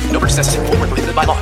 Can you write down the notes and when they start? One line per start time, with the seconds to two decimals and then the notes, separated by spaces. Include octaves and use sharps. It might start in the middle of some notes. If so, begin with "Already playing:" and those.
0.20 A#2 C#3
0.51 A#2 D3 F3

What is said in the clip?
No purchase necessary. Full prohibited by law.